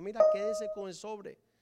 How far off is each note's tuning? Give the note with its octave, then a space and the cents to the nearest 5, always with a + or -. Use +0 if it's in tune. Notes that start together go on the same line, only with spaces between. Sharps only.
D#5 +5